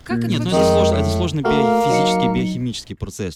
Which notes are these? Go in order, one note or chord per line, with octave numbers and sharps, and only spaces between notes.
A#2
F2 D#3 G#3
A2
A3 A#3 F#4 F5
F#3 D#4 C#7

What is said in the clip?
Как это Нет, ну вообще это сложно, это сложный биофизический, биохимический процесс.